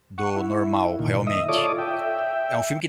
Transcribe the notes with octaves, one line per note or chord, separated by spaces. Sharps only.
F#5 C#6
E4
A#2 D#3
D#5 E5 D#6
F4 A4 C#5 D5 D6 D#6
E5 G5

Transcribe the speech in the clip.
do normal, realmente. É um filme que